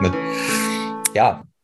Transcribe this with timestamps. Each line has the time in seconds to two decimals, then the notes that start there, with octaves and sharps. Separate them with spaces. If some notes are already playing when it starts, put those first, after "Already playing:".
Already playing: A3 C#4
0.13 E3
0.48 A3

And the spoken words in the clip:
mit ja,